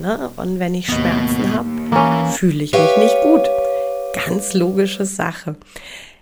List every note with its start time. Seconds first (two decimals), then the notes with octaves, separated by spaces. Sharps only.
0.89 D#2 A2 B3 D#5
1.53 D#2
1.92 E3 A#3 C#4
2.73 G4 B4 C#5 E5 F5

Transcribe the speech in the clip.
Ne? Und wenn ich Schmerzen habe, fühle ich mich nicht gut. Ganz logische Sache